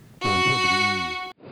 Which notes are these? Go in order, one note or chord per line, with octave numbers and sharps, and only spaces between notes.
F#4